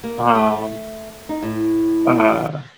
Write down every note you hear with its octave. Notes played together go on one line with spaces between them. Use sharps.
A#3
A3
D#4
A2